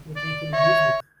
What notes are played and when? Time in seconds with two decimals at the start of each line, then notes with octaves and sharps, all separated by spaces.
0.16 D5
0.53 C#5 E5